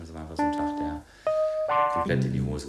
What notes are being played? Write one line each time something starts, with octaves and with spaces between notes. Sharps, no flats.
D4 A5
D#5
D5 F#5 A5 C6 D6
C3 G3